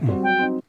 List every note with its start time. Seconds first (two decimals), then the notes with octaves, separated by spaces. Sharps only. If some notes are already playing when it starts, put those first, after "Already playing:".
0.09 G3 C4 F#4
0.23 F#3 G5
0.39 C4 D#4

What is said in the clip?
Mm.